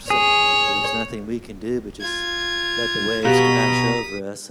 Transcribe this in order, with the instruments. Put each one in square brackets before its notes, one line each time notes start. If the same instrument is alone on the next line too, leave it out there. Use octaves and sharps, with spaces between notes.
[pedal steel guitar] G#4 [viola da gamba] C#5
[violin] F4 G#6
[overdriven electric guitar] B2 [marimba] F#4 G4 F5 [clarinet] A#5 [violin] D#6 B6